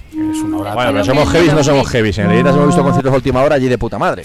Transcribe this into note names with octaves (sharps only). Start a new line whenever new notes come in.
D#4
C#4
F3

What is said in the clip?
Es una hora. Bueno, pero somos heavies, no somos heavies. En leyendas hemos visto conciertos a última hora allí de puta madre.